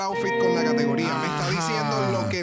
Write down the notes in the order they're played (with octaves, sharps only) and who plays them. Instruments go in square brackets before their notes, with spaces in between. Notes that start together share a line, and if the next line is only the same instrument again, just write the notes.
[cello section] C3 G3 A#3 A#4
A#2 G3 C4 D5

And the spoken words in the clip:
outfit con la categoría. Me está diciendo lo que